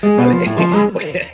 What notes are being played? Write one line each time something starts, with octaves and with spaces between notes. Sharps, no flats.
G#3
B2
F3
A2
F3
G#3